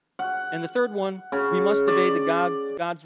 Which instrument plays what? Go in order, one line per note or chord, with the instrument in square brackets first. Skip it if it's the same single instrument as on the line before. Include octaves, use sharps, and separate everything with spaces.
[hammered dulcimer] F#5
C#3
D5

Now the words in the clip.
And the third one, we must obey the God, God's